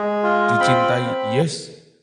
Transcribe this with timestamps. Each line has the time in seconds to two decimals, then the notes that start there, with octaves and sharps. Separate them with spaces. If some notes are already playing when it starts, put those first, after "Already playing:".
Already playing: G#3
0.23 F4
0.60 C4 B5
0.97 C4